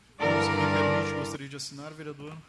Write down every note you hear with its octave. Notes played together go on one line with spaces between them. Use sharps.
G2 D3 E3 A#4 D5